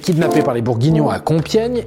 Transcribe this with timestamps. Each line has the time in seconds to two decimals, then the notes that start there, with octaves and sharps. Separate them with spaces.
0.21 D3 A3 C4 F4
0.86 F2 D3 F3 A3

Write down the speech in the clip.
kidnappée par les Bourguignons à Compiègne